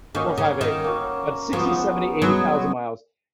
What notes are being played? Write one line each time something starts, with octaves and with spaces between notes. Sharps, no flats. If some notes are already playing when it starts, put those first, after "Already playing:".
D#3 A#3 C#4 F#4
C#3
D#3
A#3 C#4 F#4
F3 G#3 B3 D#4 F#4
F#3 G#3 B3 D#4 F#4